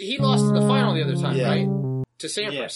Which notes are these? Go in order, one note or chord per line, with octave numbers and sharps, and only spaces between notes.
C#3 G#3
F3
G3
C3